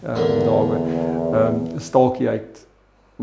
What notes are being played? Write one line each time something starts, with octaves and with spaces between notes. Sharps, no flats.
E2 D3 A#3